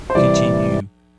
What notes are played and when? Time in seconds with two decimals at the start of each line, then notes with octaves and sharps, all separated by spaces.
0.10 C5
0.15 C3 E3 G3 D5